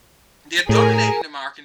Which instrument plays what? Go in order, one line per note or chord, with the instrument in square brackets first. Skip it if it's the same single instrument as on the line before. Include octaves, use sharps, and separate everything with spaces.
[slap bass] A2 [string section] G#4 A#4 G#5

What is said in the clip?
they're dominating the market.